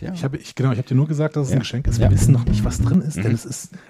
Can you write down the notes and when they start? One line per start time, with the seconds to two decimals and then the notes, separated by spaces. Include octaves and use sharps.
1.85 G2 A#2
2.02 G1 G2
2.21 A#2 D#3
2.47 A2 G#3
2.64 E2
2.79 F#2 A#2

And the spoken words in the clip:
Ja. Ich habe, ich, genau, ich habe dir nur gesagt, dass es Ja. ein Geschenk ist. Wir Ja. Mhm. wissen noch nicht, was drin ist, denn es ist